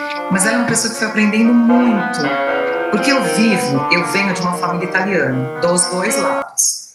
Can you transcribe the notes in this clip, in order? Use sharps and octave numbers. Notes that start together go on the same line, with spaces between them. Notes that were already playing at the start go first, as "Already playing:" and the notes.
Already playing: D4
F3
C#4
F3
C#4
F#3
D#4
F3
B3
C#3
E2
F3
C4
D#3
B3
D3
A#3
F#3
D#3
G3
A#2
D#3
B3
F3
C#4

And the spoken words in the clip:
mas ela é uma pessoa que foi aprendendo muito. Porque eu vivo, eu venho de uma família italiana, dos dois lados,